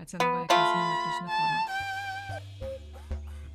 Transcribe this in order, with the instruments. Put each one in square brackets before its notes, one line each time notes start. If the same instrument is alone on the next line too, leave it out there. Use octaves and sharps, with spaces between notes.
[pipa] B3
[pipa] A3 F4 [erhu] B5
[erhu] A5
G5